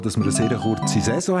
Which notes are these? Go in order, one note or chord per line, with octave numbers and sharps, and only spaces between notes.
D3 G3 C4 D6
E5
F#5
G5
D3 G3 C4 B5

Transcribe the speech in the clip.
dass wir eine sehr kurze Saison